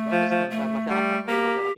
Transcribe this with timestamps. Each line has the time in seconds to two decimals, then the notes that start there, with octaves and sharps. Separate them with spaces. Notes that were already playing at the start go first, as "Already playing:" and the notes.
Already playing: A3
0.12 F3
0.31 F3
0.51 A3
0.90 G3
1.28 A#3 G4